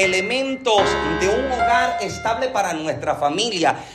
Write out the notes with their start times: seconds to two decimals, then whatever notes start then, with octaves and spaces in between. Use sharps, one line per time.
0.03 C7
0.78 C#2
1.59 F5